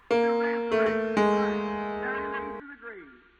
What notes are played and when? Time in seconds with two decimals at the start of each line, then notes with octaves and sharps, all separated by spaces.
0.11 A#3
0.72 A3
0.86 A3
1.17 G#3